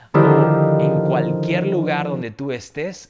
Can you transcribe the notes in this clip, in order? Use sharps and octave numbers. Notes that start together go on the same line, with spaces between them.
D3 D#3 F3 E4 G4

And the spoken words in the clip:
o en cualquier lugar donde tú estés?